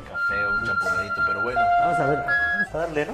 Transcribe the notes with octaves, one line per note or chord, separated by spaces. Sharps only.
F6
E5
F5
F6 G#6